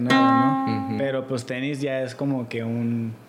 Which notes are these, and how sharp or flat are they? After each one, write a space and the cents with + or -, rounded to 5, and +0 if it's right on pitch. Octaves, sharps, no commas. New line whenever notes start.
C4 +40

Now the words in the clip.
nada, ¿no? Pero pues tenis ya es como que un